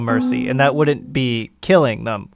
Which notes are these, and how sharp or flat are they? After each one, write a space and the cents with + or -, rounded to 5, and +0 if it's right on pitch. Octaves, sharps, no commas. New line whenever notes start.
B3 +35